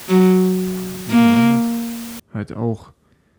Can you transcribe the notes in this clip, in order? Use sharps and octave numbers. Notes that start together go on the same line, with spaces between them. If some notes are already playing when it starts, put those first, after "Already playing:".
F#3
A#3